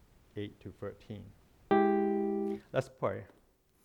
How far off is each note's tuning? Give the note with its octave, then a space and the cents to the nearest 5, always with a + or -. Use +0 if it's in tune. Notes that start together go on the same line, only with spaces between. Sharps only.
G#3 +0 E4 -10 G4 +0